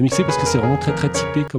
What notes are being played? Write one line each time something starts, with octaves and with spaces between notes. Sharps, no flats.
C#3 A#4 C#5
G#4 B4
F1
A#4
F1 G#4
F2 A#4
C#3 A#4 C#5